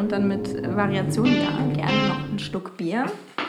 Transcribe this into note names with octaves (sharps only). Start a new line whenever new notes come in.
G#2
C3
G2 A#2
G#2 C3
G#2 C3
G2 A#2
A#2 D3
C3 D#3
G3 D4
F3
D#3
D3 F3
C4